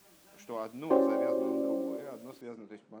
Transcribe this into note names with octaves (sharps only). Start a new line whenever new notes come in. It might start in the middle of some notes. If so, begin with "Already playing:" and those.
C#4 E4 F#4 G4 C5 D5